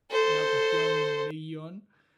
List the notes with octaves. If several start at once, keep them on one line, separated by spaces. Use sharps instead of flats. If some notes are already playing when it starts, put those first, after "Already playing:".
A4 C5